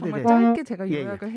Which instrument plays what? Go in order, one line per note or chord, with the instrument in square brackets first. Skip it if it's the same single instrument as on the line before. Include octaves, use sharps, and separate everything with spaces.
[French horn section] A#3